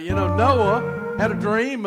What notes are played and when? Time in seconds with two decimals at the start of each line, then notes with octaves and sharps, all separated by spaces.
0.09 F#2 D4
0.52 A#4
0.65 D3 F#3
0.97 G#3
1.19 A#2 F3 A3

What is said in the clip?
you know, Noah had a dream